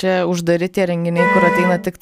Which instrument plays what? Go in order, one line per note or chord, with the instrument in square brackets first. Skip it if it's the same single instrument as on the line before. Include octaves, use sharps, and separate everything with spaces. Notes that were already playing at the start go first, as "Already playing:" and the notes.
[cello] G3 A3 [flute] B4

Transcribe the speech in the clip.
čia uždaryti renginiai, kur ateina tik